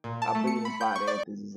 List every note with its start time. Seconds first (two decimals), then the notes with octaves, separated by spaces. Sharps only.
0.04 A#2
0.22 A5
0.35 A3
0.47 C#7
0.65 B5
0.81 G6
0.96 C#6
1.07 D5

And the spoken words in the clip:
abrindo um parênteses